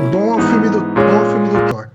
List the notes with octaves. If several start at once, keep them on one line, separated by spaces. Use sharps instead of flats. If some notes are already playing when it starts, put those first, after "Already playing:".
Already playing: F#3 C#4 E4
G#2 E3 B3 D#4
A#2 G#3 C#4
A#2 G#3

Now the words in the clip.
Bom ao filme do bom ao filme do Thor.